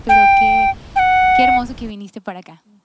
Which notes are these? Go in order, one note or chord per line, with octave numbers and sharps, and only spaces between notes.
G5
G5
F#5